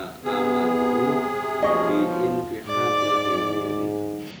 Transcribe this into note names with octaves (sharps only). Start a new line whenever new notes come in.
C3 B3 G#4
B1 F3 D#5 C#6
G#2 D5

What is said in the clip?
amaluhu bi infihatil hindiri